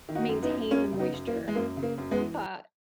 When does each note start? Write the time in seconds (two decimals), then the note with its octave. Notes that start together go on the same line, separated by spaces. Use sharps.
0.09 D#3
0.15 D#4 F#4
0.29 F#2
0.42 B3 D#4
0.50 F#2
0.71 F#2 A#3 C#4
0.92 C#3
0.99 B3 D#4
1.13 F#2
1.27 A#3
1.34 E3
1.48 G#3
1.55 F#2 A#3
1.77 C#3
1.83 A#3
1.98 F#2
2.11 G#3 B3
2.19 E3